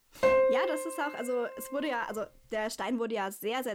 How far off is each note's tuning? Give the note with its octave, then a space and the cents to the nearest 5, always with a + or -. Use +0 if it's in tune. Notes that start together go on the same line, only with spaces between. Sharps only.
C5 +5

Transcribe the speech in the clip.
Ja, das ist auch, also es wurde ja, also der Stein wurde ja sehr, sehr